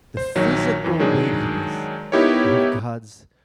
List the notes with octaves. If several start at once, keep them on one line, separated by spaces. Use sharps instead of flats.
C5
A#1 D#3 F#3 C#5
F2 E3
D#3 F#3 G#3 D4 G#4
B3 D#4 E4 G4 A#4 C#5